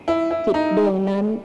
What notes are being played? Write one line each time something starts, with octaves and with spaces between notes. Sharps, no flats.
E4
E4
D#4